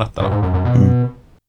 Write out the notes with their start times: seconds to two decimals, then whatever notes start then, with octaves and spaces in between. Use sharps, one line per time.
0.20 G2
0.31 G#2
0.43 F#2
0.54 F#2
0.65 B2